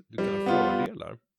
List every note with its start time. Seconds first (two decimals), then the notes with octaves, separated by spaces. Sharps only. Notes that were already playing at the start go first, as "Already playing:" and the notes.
0.18 G3
0.46 B3 F4